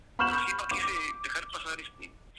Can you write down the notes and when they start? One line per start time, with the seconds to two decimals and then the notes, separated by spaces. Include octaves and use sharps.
0.19 B5 C#6 F6 G6 E7 F#7
0.71 D6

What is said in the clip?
Pero sí no quise dejar pasar este,